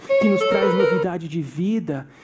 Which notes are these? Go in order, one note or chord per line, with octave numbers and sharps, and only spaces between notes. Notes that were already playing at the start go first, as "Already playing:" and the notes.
C#5
A4
A#4
B4
A#4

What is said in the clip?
que nos traz novidade de vida.